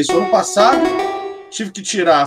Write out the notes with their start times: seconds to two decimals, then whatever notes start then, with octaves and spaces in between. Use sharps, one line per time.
0.09 F#4
0.60 F#4
0.73 E4
0.85 F#4
0.99 G4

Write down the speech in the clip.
isso. Ano passado, tive que tirar a